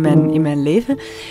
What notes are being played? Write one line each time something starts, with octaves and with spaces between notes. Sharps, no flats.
E3
D#3